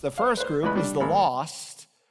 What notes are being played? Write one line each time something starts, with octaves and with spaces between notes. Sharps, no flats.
C5 F5
B4 C5
C#2 A2 G#3 B4 B5
G3 D4
G#1 A#3 B5